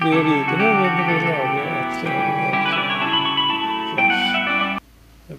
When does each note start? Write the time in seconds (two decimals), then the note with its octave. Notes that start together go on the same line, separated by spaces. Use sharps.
0.02 G4
0.12 C#3 F#3 C#4 E4 A4
0.24 A4
0.48 F#4
0.60 D3 F#3 C#4 G4
0.85 F#4
0.99 G4
1.08 C#3 E3 A3 A4
1.26 A4
1.33 G4
1.57 F#3 B3 E4
2.05 C#3 E3 G3 C#4 G4
2.53 D3 G3 C#4 E4 G4
2.66 B4
2.72 E5
2.78 D5
2.90 C#5
3.01 C#3 F#3 C#4 E4 A5
3.13 B5
3.25 C#6
3.37 B5
3.49 F#3 A3 E4 A5
3.98 G3 B3 E4 G5
4.10 F#5
4.22 F#5
4.34 E5
4.46 G3 C#4 E4 D5
4.61 D5